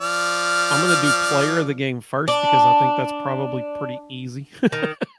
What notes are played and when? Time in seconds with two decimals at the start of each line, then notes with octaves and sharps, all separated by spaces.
0.01 F3 D5 F6
2.28 D4
4.72 D#3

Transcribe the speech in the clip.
I'm going to do player of the game first because I think that's probably pretty easy.